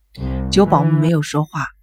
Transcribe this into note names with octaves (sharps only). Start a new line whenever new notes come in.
C2
E3